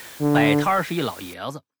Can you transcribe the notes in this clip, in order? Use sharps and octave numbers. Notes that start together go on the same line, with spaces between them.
D3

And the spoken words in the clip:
摆摊儿是一老爷子，